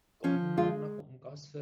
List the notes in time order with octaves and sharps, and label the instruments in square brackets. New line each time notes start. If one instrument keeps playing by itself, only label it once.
[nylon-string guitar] F3 C#4
G#3 F4